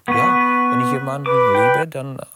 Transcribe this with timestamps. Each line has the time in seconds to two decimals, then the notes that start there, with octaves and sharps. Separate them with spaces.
0.08 B3 B4 C#6
1.26 B4 D6
1.55 G5